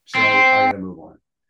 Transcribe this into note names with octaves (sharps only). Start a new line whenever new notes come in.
C4